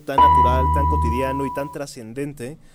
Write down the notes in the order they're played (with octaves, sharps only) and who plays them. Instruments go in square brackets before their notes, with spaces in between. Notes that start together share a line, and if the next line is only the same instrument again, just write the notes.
[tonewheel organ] D#2 [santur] B5